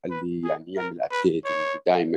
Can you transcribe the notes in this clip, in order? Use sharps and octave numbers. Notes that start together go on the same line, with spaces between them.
B4
G#4
A#4
B4
C#5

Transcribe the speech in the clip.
اللي يعني يعمل ابديتنج دائما